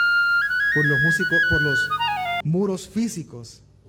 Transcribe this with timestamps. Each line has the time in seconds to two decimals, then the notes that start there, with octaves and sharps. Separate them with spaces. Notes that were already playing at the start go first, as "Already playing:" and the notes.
Already playing: F6
0.42 G#6
0.49 F#6
0.60 G#6
0.72 A#6
0.84 G#6
1.20 F#6
1.31 G#6
1.43 F#6
1.90 D#6
1.99 A#5
2.08 G#5
2.17 F#5
2.25 F5